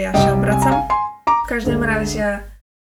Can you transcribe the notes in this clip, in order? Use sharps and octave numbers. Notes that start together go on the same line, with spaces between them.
C2 C3 G3 D#5 G5
G#5
A#5
F5 G#5
G#5 C6
A#5 D6
D2 D3 G#3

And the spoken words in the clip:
ja się obracam. W każdym razie